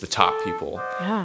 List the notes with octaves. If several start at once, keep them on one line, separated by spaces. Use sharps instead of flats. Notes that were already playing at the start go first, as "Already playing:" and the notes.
A4
C5 D5 D#5 F#5 D6